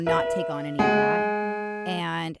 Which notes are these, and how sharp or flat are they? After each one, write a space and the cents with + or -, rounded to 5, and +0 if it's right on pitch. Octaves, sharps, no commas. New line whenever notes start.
B4 -40 E5 +0
G#3 +10 F#5 +20